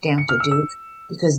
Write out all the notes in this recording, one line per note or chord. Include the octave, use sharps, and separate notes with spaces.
C#7
F6
E6
E6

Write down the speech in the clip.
down to Duke because